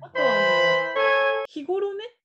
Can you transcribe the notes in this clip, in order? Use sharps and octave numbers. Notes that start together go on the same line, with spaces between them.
E3 C5 B5
A4 C#5 G#5